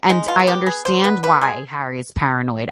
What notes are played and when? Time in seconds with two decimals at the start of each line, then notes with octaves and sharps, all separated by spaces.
0.09 G#3 D#4
0.28 B2 F4
0.39 F4
0.47 B3 G4
0.66 B3 G#4
0.85 D3 C5
1.04 B3 B4
1.23 D3 B4
1.41 G#3 G#4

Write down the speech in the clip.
And I understand why Harry is paranoid.